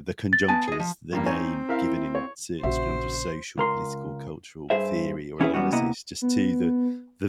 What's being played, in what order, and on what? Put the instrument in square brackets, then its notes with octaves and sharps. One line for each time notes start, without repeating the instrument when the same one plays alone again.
[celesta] A6
[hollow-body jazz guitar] B3 G#5 A5
G#4 D#5
F3
[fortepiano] G2 A#3
[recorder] C4 [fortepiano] D#4 C#5 G#5
[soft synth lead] E4 [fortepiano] A#4 E5 F5
[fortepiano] C#5
[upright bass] A#1 C#3 [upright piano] F#4 E5 [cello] C5
[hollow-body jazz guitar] C#2 A#4 C6
G2 G#4 C5 E5
E3 C#4 E4 F#4 G#4 B4
F#3 G3 B3 C#4 F#4
C3 A#3 B3 E4 D#5 A#5
[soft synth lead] B3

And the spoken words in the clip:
the conjuncture is the name given in certain strands of social, political, cultural theory or analysis, just to the the,